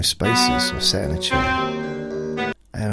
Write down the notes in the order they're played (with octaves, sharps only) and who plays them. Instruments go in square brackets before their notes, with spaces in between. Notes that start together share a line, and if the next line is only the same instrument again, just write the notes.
[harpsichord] B1 [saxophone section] B3
[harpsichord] F#3
B1
F#3
[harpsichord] F#3 [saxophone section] C4
[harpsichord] D#2
D3
D#2
[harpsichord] A2 [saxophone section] B3